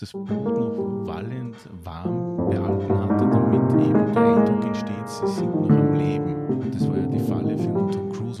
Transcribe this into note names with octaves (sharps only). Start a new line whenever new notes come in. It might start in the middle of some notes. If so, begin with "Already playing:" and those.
G3
G#3
A#3
G3
F3
F2
G2
G2
G2
G#2
C3
A#2
C3
D#3
G#3
A#3
G#3
G3
F3
D#3
D3
C3
C3
D3
C3
A#2
G#2
D#3
F3
G3